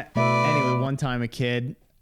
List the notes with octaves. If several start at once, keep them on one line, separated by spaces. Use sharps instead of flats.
B2 A3 B4 D5 E5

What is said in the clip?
anyway, one time a kid,